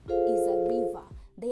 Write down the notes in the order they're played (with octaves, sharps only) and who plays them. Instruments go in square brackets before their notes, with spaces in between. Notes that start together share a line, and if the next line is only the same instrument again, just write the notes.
[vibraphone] F4 G#4 A4 C5 F5